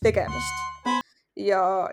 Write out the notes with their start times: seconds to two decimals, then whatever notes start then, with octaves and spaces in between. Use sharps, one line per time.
0.02 F2 A#2
0.27 D2 F#5 C6
0.86 B3 G#4 B4 C5 G#5 B5